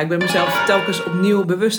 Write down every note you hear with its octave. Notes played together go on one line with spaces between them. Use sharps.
D5
G#5
C#5
B4
A#4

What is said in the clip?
ik ben mezelf telkens opnieuw bewust